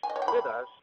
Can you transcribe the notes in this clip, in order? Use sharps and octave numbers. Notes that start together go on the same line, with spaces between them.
G#5
D#5
C#5
G5
B5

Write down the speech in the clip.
with us,